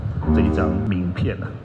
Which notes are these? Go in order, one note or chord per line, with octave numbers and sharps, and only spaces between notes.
D#2